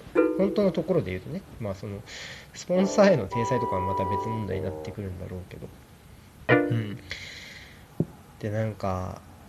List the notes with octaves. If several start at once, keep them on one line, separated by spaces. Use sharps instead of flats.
D#4 E4 F#4 A4 B4
C3 D#3 E3 A3 C4 D4
D2 G4 B5
D#2
D4 F4 A#4 B4 D#5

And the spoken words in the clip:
本当のところで言うとねまあそのスポンサーへの体裁とかはまた別問題になってくるんだろうけど。うん。でなんか